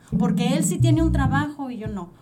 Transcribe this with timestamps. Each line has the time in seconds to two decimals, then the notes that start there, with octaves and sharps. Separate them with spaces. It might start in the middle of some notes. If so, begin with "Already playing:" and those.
0.12 E3 F#3 G#3 A3
0.80 B2 D4
0.98 B1
1.25 G#2 D#3 E3